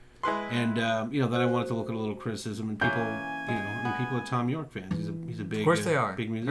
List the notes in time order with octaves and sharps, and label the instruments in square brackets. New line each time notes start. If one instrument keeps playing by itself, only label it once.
[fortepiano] G#3 E4 B4 C6
[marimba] F#4 C5
[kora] E3 A#3 C#4 [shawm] G#5 [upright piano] G6
[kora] G#3
B3
[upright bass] E3 E4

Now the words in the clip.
and um, you know then I wanted to look at a little criticism and people, you know, I mean people are Thom Yorke fans. He's a he's a big Of course uh, they are. big musician.